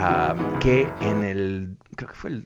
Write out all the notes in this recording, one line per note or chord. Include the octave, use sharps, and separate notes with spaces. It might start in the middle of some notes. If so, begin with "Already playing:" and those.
Already playing: D#2
C#3 F#3 B3 D#4
A1
G#2 E3 G#3 B3
C#2
C#3 E3
F#1
E3 G#3 B3